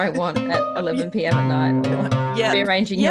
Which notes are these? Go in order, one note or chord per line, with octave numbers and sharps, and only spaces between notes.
C4
D#5
C3
C#3
C3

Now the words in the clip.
I want at 11 p.m. at night or yep. rearranging yep.